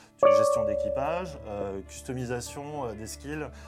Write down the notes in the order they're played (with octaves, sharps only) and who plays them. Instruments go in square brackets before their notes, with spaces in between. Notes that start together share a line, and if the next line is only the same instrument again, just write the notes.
[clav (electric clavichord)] C#5 D5